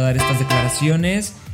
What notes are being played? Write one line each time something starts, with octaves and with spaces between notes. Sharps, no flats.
E4 G4 C5
E4 G4 C5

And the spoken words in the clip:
a dar estas declaraciones.